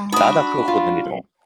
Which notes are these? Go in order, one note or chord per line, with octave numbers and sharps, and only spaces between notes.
D4 D#4 F#4 B5 D#6
F4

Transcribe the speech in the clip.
达到哦，客户的那，种